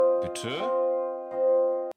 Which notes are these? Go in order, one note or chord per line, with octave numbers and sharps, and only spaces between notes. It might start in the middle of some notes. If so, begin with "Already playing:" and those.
Already playing: C4 F4 C5 D#5
C4 F4 C5 D#5
C4 F4 C5 D#5